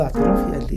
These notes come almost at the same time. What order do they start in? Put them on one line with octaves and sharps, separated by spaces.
A#3 G#4 D4 C4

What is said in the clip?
اعترافي قال لي